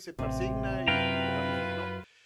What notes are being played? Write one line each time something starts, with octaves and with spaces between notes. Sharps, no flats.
A1 C3
F#2 E4 F4 B4 F5 G5 A#5